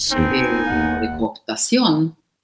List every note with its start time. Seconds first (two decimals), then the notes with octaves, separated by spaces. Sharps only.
0.11 B3 C4 D#4 G#5
0.67 D#2 F#5